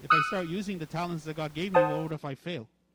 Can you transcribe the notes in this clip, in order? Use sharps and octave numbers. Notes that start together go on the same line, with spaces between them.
D#6 E6 F#6 C#7 D#7
C5 F#5 A5 D#6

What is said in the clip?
If I start using the talents that God gave me, well, what if I fail?